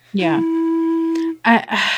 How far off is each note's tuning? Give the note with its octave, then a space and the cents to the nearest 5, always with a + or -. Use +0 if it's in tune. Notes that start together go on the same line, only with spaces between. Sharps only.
E4 -10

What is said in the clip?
Yeah. I